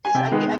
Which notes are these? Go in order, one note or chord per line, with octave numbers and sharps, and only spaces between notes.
G#5
C3 G5
D#3 G#3 B3